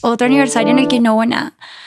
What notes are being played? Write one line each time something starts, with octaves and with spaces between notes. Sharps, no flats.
D3
E3 D4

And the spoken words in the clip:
Otro aniversario en el que no hubo nada.